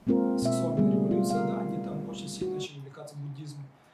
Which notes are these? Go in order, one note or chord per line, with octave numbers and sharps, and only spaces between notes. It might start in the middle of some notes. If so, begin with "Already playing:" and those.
G#3 A#3 C4 F4 A#4
B2 E5
G3 A3 B3 G#4
F4
A#4 F5
F#4